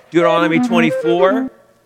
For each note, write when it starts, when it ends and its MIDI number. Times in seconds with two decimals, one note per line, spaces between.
0.21 0.39 75
0.39 0.50 63
0.54 0.66 59
0.69 0.88 58
0.89 1.01 72
1.03 1.12 70
1.18 1.25 67
1.30 1.44 60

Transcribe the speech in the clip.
Deuteronomy 24,